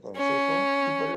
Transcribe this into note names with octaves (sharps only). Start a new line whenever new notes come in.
C#4